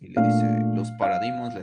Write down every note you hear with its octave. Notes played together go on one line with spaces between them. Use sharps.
A#2 A3 D4 F5
F5